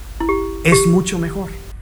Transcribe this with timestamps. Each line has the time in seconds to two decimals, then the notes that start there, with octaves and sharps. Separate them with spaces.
0.20 E4
0.29 G4
0.72 G4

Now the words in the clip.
Es mucho mejor.